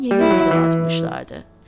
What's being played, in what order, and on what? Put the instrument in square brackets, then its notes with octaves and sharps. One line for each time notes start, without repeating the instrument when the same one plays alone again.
[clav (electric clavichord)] G3
[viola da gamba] E4
[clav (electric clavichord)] F#3
E3